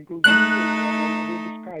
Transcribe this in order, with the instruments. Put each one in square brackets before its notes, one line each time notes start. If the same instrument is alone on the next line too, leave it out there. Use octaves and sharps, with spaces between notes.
[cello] A3 D#4 [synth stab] F#6